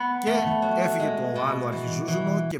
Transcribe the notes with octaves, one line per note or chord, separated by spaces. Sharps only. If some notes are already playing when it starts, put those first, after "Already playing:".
Already playing: B3
A3
F#3
G#3
B2
E3
E3